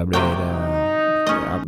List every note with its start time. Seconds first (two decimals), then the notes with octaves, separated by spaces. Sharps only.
0.13 C3 F#3 G5
0.49 D#4
1.27 C#4 D#5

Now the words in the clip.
jeg blir, eh, i